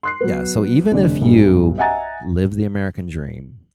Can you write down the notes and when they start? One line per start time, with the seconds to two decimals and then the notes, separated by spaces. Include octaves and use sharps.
0.03 C6 F#6 C7
0.21 F#3 B3
0.92 F1 D3 D5
1.21 B1 G2
1.78 D#5 E5 F#5 G#5 A#5 A6